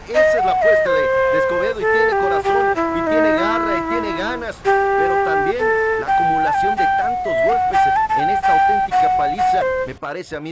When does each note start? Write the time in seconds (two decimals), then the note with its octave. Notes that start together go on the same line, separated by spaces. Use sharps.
0.14 D#5
0.38 F#5
0.62 D#5
0.86 C5
1.81 A4
2.12 G4
2.44 G4
2.76 E4
3.07 D#4
3.38 E4
4.65 G4
5.59 A4
6.07 G5
6.47 A5
6.54 G5
6.77 G5
7.01 F#5
7.25 E5
7.49 F#5
7.73 G5
7.96 A5
8.09 A5
8.19 G5
8.43 G5
8.91 F#5
9.38 F#5
9.61 C5